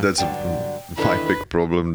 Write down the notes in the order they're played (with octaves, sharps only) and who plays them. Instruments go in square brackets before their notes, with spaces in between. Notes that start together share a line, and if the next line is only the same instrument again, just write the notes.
[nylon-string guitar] G2 D3 F#3 [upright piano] G5
[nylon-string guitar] D#3 E3 [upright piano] D4 E4 A4 [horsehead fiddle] B4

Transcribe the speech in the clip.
that's my big problem.